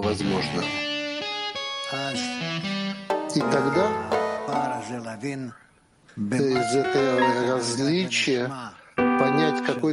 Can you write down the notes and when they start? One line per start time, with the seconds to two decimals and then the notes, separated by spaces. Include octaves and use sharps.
0.02 F#2
0.20 D2
0.62 D4
1.22 G#4
1.56 C#5
2.15 B3
2.41 E3
2.64 G3
3.10 G3 D#4 A4
3.40 A#2 G3 A3 A#3 G#4 A#4 C5
3.73 A1 F#2 A4 C7
4.12 A3 A4 B4 D5 D#5 F5 F#5
4.53 B3 C#4 D4 F5 F#5
6.55 F5
6.84 F#4
6.98 C4
7.18 A#5 G#6
8.98 B3 G4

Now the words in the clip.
возможно. И тогда из этого различия понять, какой